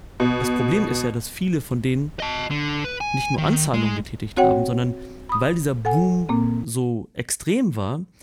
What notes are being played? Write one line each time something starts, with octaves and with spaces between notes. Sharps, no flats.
B2
D#5 A5
D3
B4
G#5
D#3
G#3
C4 F#4 C#5 F#5 G5
B5 D#6
A4 F#5 G#5
A#2 A#3 C4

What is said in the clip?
das Problem ist ja, dass viele von denen nicht nur Anzahlungen getätigt haben, sondern weil dieser Boom so extrem war